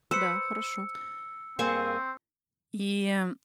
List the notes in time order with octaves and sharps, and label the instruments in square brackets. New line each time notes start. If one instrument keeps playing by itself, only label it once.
[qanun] B4 C5 [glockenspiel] E6 C#7
[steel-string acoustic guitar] G2 A#3 G#4 [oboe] C4 [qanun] C5 G#5 C#6